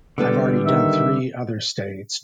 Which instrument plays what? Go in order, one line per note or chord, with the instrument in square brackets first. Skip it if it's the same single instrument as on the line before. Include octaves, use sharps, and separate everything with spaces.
[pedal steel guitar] D3 G3 [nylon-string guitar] G#3 B3 A4
[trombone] D#3 [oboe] E5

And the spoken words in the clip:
I've already done three other states.